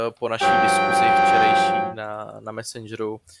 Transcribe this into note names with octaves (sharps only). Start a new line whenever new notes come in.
G2 F3 F#3 G5